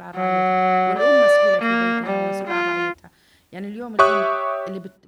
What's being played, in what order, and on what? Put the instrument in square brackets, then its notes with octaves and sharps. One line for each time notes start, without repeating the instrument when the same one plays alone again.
[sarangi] F#3
D5
A#3
G3
F4
[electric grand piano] G4 C#5 E5 C#6 D#6 F#6